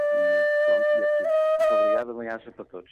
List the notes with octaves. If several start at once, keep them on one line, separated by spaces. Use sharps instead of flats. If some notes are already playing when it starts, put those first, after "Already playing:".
Already playing: D5
E5
D#5
E5
D#5